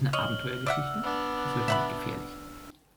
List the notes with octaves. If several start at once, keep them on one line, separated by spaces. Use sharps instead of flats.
C#5 D#5 F6 F#7 G7
D5 E5 F#5 E6
B3 D4
E5 F#5 B5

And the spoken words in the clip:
eine Abenteuergeschichte. Es wird nämlich gefährlich.